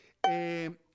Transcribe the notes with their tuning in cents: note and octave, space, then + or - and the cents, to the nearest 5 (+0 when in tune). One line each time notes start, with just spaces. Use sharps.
G5 -45